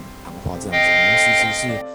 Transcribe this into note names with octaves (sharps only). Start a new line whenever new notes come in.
D#5 F5 G5